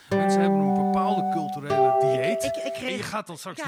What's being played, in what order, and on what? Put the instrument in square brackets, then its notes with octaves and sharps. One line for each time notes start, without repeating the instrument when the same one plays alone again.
[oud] G3
[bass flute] F#5
[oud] G4 [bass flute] E5